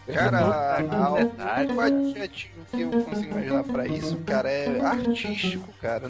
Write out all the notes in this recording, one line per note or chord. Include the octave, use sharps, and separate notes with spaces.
B2
A#2
G#2
D#3
G#3
F#3
A#3
C#4
B3
C#4
B3
A#3
G#3
G#3
C#4
B3
D#3
D#3
E3
G#3
B3
C#4
B3
A#3
G#3
F#3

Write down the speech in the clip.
Cara, a- a- o único adjetivo que eu consigo imaginar pra isso, cara, é artístico, cara.